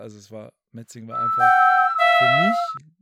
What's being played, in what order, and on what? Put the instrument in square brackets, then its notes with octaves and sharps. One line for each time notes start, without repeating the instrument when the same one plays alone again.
[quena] E6
[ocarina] F#5 [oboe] G5
[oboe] E5 [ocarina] F5